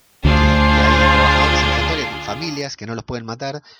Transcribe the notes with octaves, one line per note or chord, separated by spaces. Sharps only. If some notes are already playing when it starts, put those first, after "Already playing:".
D2 D4 F4 G#4 C5